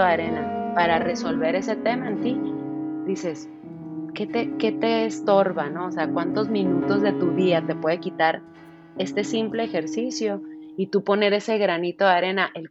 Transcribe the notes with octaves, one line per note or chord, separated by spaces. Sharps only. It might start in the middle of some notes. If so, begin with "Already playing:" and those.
Already playing: A#3
G#3
A#3
A#3
A#3
B3
C#4
G#3
E3
D#3
C#3
D#3
E3
D#3
D#3
D#3
C#3
D#3
E3
F#3
D#3
C#3
C#3
D#3
C#3
C#3
D#3
E3
C#3
D#3
D#3
D#3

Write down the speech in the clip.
de arena para resolver ese tema en ti, dices, ¿qué te, qué te estorba, no? O sea, ¿cuántos minutos de tu día te puede quitar este simple ejercicio? y tú poner ese granito de arena, el